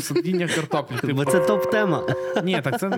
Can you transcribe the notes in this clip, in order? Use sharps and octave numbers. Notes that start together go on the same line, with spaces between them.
F#4 C5 A#5 C6